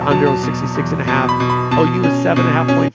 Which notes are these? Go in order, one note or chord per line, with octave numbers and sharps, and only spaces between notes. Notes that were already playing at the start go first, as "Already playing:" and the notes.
Already playing: E2 B2 F#3 A5
F#3 A5
A5
B2
E2
B2 A5
B5
B2
B5
B2 A5
C#4
B2
C#4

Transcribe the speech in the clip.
under on 66 and a half. OU is seven and a half point